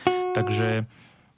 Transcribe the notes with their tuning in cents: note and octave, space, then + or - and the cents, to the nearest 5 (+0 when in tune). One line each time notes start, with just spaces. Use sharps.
F#4 -25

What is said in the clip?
Takže